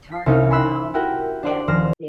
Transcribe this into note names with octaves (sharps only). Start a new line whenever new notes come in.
B6 C7
C2 C3 C#4 D#4 F5
G#5 B5 C6 E6 F#6 B6
E4 F#4 G4 A#4 F#5 G5
D4 C5 D5
D#1 F3 C5 F6 A#6